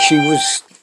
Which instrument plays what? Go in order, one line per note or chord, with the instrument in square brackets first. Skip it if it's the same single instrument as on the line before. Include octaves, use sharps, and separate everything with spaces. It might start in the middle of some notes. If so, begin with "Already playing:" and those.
Already playing: [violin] G5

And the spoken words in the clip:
She was